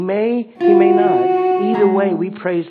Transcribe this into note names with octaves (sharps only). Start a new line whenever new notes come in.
F4 F#4
G#3 A#5